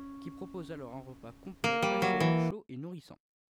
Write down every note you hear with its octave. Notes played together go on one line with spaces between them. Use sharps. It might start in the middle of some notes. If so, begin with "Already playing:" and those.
Already playing: C#4
A#3
G3
F#3
E3